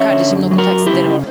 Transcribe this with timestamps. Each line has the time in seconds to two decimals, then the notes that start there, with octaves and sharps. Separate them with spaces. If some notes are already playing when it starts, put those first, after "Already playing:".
Already playing: C#4 C#5 E5
0.10 D3
0.31 F#2
0.51 F#3
0.58 F#4 A#4
0.73 F#2
0.86 E4 G4
0.93 C#3